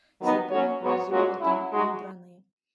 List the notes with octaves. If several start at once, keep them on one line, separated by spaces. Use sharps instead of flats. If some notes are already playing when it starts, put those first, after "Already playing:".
D#3 F#3 B3 D#4
F#3 C#4 F#4 C#5
G#2 F#3 B3 F#4 C#5
A#2 G#3 C#4 F#4
F#3 C#4 E4
G#3 D#4 F#4